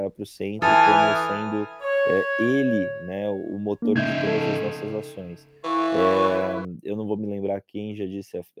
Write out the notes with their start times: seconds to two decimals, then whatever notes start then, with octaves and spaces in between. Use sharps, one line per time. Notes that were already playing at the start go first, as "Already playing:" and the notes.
0.62 E3 A4 G#5 D#6 F6
1.82 C#5
3.82 A#3 D4
3.96 C#3 D#4 E5 G6 G#6
4.27 A4
5.64 E3 E4 B4 F5 C#6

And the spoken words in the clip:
o centro como sendo é, ele, né, o, motor de todas as nossas ações. É, eu não vou me lembrar quem já disse